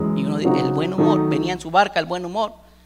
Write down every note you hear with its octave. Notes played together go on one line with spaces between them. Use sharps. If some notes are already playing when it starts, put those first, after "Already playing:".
Already playing: F#2 E3 G#3
C#3 F#3 C4 D#4 F#4
D#3 F#3 A3 D#4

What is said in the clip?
y uno, el buen humor, venía en su barca el buen humor.